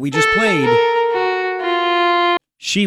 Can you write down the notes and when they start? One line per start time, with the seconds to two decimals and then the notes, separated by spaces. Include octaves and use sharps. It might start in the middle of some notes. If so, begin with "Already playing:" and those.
0.14 A4
0.63 A#4
1.12 F#4
1.61 F4